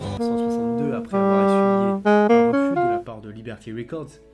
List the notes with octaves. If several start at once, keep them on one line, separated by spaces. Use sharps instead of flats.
A#3
G3
G#3
A#3
C#4
F4